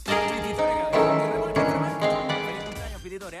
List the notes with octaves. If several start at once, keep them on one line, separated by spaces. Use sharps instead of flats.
G#4 A#4 D5 D#5 A5
D#4
D#3 E3 F#3 G#3 A3 C#4
D#3 E3 C#4 D4
G#3 C4 F5
B4 D5 F#5